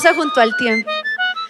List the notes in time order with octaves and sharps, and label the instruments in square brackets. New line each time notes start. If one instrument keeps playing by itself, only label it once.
[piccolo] D7
D#6
F#6
C7
D#5
A6
F#5
E6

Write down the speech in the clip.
se juntó al tiempo.